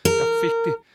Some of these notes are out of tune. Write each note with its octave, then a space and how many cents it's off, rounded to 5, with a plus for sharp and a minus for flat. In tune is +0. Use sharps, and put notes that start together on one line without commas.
A#4 -20